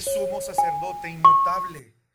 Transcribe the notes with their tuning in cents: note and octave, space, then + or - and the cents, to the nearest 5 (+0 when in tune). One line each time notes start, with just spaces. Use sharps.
C#5 -20
G#5 -15
C#6 -25